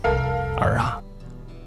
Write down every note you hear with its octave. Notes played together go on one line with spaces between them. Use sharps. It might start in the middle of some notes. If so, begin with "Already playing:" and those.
C2 F2 A4 A#4 F5